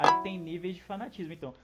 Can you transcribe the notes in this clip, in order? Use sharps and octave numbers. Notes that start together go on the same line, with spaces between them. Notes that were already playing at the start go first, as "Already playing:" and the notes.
F#3 E4 B5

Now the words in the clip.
Acho que tem níveis de fanatismo, então.